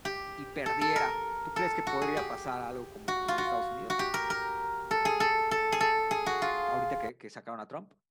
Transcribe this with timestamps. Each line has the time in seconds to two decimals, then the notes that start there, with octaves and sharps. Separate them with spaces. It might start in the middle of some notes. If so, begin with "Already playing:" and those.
0.05 G4
0.66 A4
0.81 A4
0.96 A#4
1.56 A4
1.87 F#4
2.02 G#4
2.17 G4
3.08 F#4
3.28 F4
3.38 F#4
3.90 F#4
3.99 G4
4.14 A#4
4.30 A#4
4.91 A4
5.05 G#4
5.20 A4
5.51 A4
5.72 G#4
5.80 A4
6.11 G#4
6.26 F#4
6.42 F4